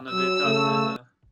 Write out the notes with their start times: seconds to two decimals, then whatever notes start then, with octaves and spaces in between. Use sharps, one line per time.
0.10 F#3 E6
0.45 C#3 A3